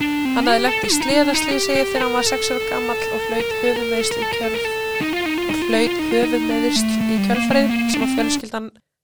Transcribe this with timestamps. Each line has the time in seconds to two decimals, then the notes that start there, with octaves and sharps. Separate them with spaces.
0.01 D4
0.25 C4
0.50 G4
0.67 A4
0.84 A4
0.92 D4
1.00 D#4
1.10 D#4
1.17 D4
1.34 D#4
1.51 G4
1.75 G4
1.96 A4
2.01 A#4
2.26 A4
3.40 A#4
3.51 A4
3.76 A#4
4.01 A4
4.11 A#4
4.22 A4
4.33 A#4
4.43 A4
4.54 A#4
4.65 A4
5.01 D#4
5.13 F4
5.26 D#4
5.38 F4
5.50 D#4
5.62 F4
5.75 D#4
5.87 F4
5.99 D#4
6.11 F4
6.23 D#4
6.51 D4
6.76 A3
7.01 A3
7.18 G3
7.34 A#3
7.51 A#3
7.60 A3
7.69 A#3
7.94 D4
8.01 C4
8.18 D4